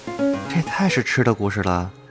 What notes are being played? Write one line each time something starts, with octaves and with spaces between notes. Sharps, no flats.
F4
C#4
G2
C#3
G#5
B4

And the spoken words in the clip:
：“这太是吃的故事了，